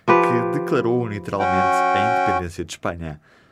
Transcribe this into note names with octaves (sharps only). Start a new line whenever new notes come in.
F3 G4 B4
C#4 F#4 G5